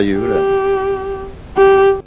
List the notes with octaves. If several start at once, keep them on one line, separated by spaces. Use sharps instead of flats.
G4
G4